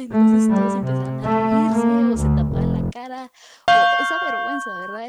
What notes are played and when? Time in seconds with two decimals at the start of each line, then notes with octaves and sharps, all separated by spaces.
0.13 A3
0.51 G3
0.84 C3
1.24 A3
1.70 A#3
2.18 D2
2.52 F1
3.68 F5 C#6 G6 G7